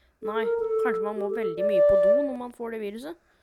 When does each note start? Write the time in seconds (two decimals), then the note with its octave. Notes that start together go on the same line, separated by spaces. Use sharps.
0.23 A4
0.42 A#4
0.60 A4
1.16 G4
1.30 A4
1.58 D5
1.72 D5